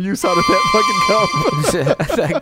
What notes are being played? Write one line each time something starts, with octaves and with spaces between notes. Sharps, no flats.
C6 D6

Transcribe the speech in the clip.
use out of that fucking cup. that